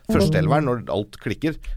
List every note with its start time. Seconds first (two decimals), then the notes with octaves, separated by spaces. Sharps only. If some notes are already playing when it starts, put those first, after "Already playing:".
0.09 A3
0.14 F2
0.20 G3
0.25 D#3